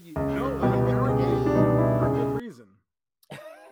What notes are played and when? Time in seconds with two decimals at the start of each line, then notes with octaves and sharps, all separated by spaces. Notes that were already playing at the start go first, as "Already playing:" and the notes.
0.16 C#2
0.62 B2 G3 B3 G4
1.09 C#2 G#4
1.32 G4
1.46 D4
1.55 B2 G3 B3 D#4
1.78 E4
2.02 C#2 G#4